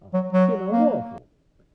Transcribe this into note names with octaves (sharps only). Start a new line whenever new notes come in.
F#3
F#3
A#3